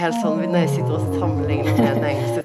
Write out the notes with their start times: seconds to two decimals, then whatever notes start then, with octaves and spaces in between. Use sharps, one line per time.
0.09 A#3
0.22 G#3
0.36 F#3
0.50 F3
0.64 C#3
0.79 B2
0.93 G#2
1.07 F#2
1.21 G#2
1.35 F#2
1.45 F#2
1.49 G#2
1.57 A#2
1.63 G#2
1.78 A#2
2.06 G#2
2.16 B2
2.21 A#2